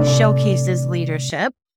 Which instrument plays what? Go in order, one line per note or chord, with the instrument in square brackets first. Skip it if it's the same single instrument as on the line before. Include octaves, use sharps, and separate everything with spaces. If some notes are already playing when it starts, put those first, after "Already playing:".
Already playing: [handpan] C3 A3 D4 D5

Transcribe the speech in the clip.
Showcases leadership.